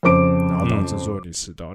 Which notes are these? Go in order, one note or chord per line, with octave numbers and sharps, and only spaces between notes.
F2 C#3 C5 D6 D7